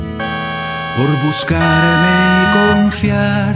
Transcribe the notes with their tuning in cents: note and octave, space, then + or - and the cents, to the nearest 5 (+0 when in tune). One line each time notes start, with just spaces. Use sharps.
C#5 +0 G5 +0
D#5 -35 F#5 +0 A#5 +0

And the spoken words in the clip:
Por buscarme y confiar